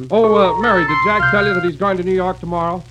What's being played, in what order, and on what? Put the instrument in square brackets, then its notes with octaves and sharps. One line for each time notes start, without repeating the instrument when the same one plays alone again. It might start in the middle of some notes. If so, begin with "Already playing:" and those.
[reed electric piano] A4 C#6
A#5
[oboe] A4
C6
[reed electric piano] C2 G6 [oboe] F5